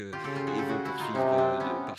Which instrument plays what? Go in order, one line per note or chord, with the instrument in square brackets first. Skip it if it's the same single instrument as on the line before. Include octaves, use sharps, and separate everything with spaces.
[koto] F4 G4
[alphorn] C#3 [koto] G4 A4
[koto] F4 G4
F#4 G#4
G4 A4
F#4 G#4
E4 F#4
D#4 F4
[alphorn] C3 [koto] C#4 D#4
[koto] C4 D4
B3 C#4